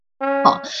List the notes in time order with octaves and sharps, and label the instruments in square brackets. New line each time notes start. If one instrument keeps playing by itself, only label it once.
[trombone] C#4